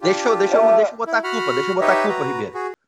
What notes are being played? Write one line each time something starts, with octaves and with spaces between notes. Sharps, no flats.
D4 F4 G4
E4
F#4 F#5 B5 F6
D#4 G4 B4 C#5 D#5 E5
F#4 B4 A#5
F#4 G#4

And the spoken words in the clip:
Deixa eu, deixa, é... eu, deixa eu botar a culpa, deixa eu botar a culpa, Ribeiro.